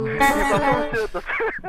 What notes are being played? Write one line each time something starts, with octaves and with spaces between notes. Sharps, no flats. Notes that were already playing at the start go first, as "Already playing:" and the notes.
Already playing: A3
C#4
D4
C#4
D4
C#4
D4